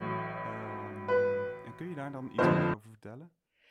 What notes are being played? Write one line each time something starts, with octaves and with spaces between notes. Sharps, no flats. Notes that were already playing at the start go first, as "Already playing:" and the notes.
Already playing: A1 A2 F#3
B4
G1 F2 D3 F3 C5